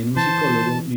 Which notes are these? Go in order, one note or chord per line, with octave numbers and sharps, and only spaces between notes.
E3 C5 A5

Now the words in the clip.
en un psicólogo, ni